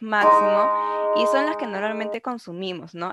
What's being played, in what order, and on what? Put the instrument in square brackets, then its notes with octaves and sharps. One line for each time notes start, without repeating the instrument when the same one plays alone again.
[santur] G#3 D#4 A#5 D6